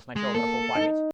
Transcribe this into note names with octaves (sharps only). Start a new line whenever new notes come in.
G#3
A#3 A4
D#4